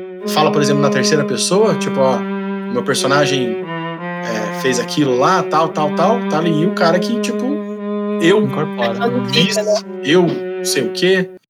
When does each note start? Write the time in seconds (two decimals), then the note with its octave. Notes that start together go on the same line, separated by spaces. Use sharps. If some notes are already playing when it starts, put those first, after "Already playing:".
Already playing: F#3
0.21 G#3
1.59 G3
2.97 F#3
3.66 E3
4.01 F3
5.03 F#3
5.73 G3
6.41 G#3
7.79 G#3
8.48 G3
9.85 F#3